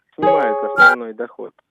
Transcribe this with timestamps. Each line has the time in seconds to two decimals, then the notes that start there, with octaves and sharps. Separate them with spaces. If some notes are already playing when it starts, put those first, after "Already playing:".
0.22 G#4 C#5
0.78 G#4 B4 G5 F6